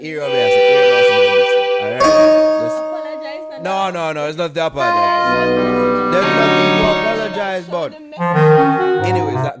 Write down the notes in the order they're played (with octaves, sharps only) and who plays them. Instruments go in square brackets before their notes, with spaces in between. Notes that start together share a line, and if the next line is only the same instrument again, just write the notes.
[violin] G4 B4
[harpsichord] D#4 C#5
[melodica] F4 [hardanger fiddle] D#5
[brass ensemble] B1 B3
[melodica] G3
[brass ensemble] A1 D3 F#3 [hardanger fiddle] D#4 C#5
[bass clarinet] F3
D#3
C#4
F#4
G#2
C3